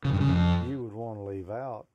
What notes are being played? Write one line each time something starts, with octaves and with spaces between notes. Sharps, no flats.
C#3
G2
C#3
F2